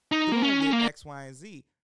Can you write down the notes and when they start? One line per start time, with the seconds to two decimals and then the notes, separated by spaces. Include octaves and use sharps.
0.12 D#4
0.32 A#3
0.42 C#4
0.72 A#3